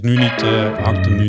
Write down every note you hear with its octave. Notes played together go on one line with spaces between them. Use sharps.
C#5 D#5 F5 G#5 B5
A3 E4 G4
A3
F#2 D#5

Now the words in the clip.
nu niet, eh, hangt hem nu